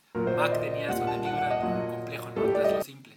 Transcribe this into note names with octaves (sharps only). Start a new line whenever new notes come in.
A#2 F#3 A#4
C5
D5
D#5
A#2 G3 F#5
A5
F#5
F#5
D#5
A#2 F#3
A2 G3 A4
G4
D5
D#5